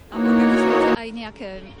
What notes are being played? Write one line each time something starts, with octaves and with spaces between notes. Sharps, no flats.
E3 A#3 D#4 F#4 C#5